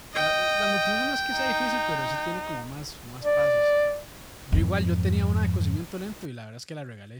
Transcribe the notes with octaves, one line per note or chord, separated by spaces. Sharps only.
D#5 G5
D#4
D5
F2 G#2